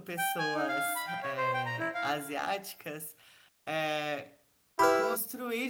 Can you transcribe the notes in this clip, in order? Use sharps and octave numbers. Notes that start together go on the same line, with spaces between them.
G5
G#5
D#4
F5
B5
G5
C#5
C5
G5
A#5
E4
F5
E4 G4 B4 B5 F6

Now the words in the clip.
pessoas é, asiáticas, é, construir